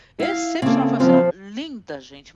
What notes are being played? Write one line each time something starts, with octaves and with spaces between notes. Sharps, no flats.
E4 F5
C#3 A#3 C4 A4
F3 C4 F4